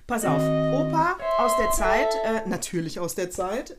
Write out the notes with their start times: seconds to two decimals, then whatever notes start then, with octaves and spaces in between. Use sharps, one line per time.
0.23 D#3 C4 F#4 D#5
1.20 C5 C#5 E5 C6
1.78 E4 A4 E5